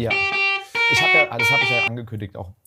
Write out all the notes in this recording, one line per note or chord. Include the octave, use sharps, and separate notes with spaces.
G4
G4
A#4
F#4
A#4
G4